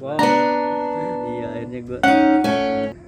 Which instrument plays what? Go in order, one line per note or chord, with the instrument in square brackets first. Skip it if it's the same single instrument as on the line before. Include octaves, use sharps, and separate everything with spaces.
[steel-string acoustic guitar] B3 D4 [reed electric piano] A#5
[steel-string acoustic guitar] C#4 D#4 [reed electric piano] F#5
[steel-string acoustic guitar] A3 C#4